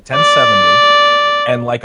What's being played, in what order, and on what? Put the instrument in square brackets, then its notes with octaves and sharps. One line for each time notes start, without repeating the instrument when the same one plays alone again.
[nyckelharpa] D5